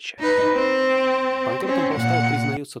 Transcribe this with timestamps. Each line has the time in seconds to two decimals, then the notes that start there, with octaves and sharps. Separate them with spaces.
0.19 D#4 B4
0.53 C4
1.65 C4 C#4
1.95 A#2 F#5